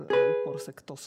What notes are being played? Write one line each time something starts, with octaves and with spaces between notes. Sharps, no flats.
G#4 B4